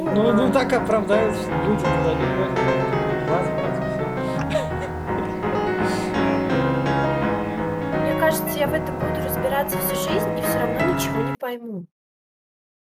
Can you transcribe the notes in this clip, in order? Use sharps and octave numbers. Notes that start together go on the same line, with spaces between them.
F#1 F#2 C#3 F#3 D#5
F#1 F#2 C#3 F#3
A1 G#2 F#3
A1 G#2 F#3 C5
D#2 C#3 E3
D#2 C#3 E3 C5
C#2 C3 F#3
C#2 C3 F#3 A4
C5
A4
C#2 C3 D#3 F#3 G#4
F#4
C#2 C3 D#3 F#3 A4
D#5
C#5
C2 C3 D#3 F#3 D#5
D#5
C2 C3 D#3 F#3 A4
C4
D#4
E1 D#2 D#3 C#4
D#4
E1 D#2 D#3 F#4
A1 G#2 F#3
A1 G#2 F#3 G#4
G#4
F#4
A1 G#2 F#3
A1 G#2 F#3 C#4
C#2 C#3 E3 C4
C#2 C#3 E3 C#4
D#4
A1 G#2 E3
A1 G#2 E3
C#4
G#1 G#2 D#3 F#3 D#4
C#5
G#1 G#2 D#3 F#3
E5
E1 E2 D#3 F#3
E1 E2 D#3 F#3 D#5
C2 C3 D#3 F#3
C2 C3 D#3 F#3 C#5
C#5
A1 G#2 E3 D#5
A1 G#2 E3 D#5
G#1 F#2 C#3 E5
C#3